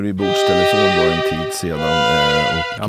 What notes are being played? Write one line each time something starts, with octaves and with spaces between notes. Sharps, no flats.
G4 D#5
B4 F5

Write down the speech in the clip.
det ju bordstelefon var en tid sedan. Eh, och, Ja,